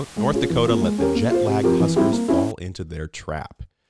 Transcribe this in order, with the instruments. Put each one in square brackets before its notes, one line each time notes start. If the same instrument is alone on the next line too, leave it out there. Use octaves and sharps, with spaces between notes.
[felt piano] G#3
C#4 F4 G#4
E3
A#3 F4
G#3
C#4 G4 A#4
A#3
F4 C5
C3
F3 C4 G4 A#4
E3
G3 C4 E4 G4
A#3
C#4 E4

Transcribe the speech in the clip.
North Dakota let the jet-lagged Huskers fall into their trap?